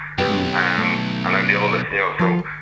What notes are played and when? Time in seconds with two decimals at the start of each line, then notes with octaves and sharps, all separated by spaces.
0.18 B1 G4 B4 G5
0.78 A3
2.19 F3 F4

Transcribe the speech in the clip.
Mm. Um, and I'm the oldest. You know, so